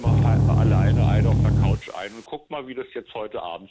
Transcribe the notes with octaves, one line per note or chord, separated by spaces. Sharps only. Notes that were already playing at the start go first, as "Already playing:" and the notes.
B1 G#2 C#3